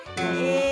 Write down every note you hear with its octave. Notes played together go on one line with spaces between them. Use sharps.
F2 F#3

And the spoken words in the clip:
แต่เอ